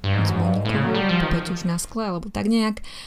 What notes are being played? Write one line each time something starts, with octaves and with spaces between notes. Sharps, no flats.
G2
G#2
F#2
G2
G#2
A2
C#3
F#3
G3
F3
D#3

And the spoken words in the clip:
Zvoníkovú, Peťuš na skle, alebo tak nejak.